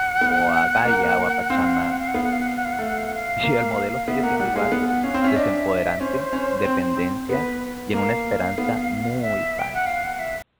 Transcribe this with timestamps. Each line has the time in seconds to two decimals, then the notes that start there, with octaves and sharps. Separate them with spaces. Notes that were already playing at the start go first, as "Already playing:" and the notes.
Already playing: F#5
0.21 B3
0.85 A#3
1.50 C4 F5
1.58 F#5
1.66 F5
1.74 F#5
1.83 F5
1.91 F#5
1.99 F5
2.08 F#5
2.14 B3 F5
2.24 F#5
2.32 F5
2.40 F#5
2.48 F5
2.56 F#5
2.65 F5
2.73 F#5
2.79 A3 F5
2.89 F#5
2.98 F5
3.07 F#5
3.14 F5
3.43 A#3
4.08 B3 E5
4.23 A#3 F#5
4.40 G3 F#5
4.56 G#3 F5
4.72 B3 F#5
4.88 F#5
5.04 C#4 F5
5.14 C4
5.20 F5
5.24 C#4 E5
5.36 D4 D#5
5.44 E5
6.00 C#4 C5
6.33 C#4
6.65 C4
6.97 C4
7.29 B3 B4
7.93 A#3 F5
8.58 B3
9.22 E5
9.59 G5
9.74 F#5
9.86 F5
10.04 F#5
10.19 E5